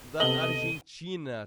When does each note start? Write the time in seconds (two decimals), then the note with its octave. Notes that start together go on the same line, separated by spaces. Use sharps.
0.20 C3 B3 A4 D#5 F#7 G7
0.40 D#7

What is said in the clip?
da Argentina.